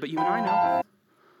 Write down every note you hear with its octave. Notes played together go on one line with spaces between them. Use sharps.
F3 G5 B5
F5 A5
C4 E4